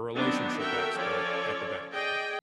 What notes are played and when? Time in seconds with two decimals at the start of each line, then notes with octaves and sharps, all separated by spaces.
0.13 D#3 F#3 B3 C4 D4 D#4
0.58 F#4 A4 A#4 E5 G5
0.96 F3 C#4 A4 C#5 D5
1.92 G#4 D5 D#5 G5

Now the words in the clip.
relationship expert at the bank.